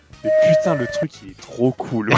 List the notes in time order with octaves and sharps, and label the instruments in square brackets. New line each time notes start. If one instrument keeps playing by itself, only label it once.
[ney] D#5
D5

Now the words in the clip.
Mais putain, le truc, il est trop cool.